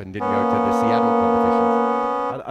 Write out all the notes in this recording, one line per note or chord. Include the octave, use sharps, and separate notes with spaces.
A#3 B3 C#4